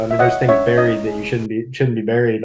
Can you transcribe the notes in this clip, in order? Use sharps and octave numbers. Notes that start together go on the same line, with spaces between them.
E5
C#5 D#5 F#5
C#4 C#5 E5
D#4 D#5
G#4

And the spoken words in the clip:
I mean, there's things buried that you shouldn't be shouldn't be buried.